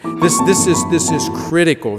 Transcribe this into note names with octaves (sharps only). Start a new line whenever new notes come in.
E3 D6
E3 C#6
G#1 A5
F#2
G#1 B5
E3
G#1 A5
E3